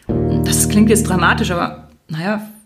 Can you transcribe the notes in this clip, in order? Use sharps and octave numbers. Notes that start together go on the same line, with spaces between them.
D#2 A#2